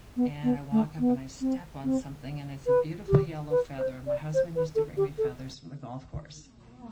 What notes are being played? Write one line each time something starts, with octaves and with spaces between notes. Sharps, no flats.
B3
B3
A3
B3
C4
C4
B4
G4
B4
C5
D5
C5
B4
A4
G4
A4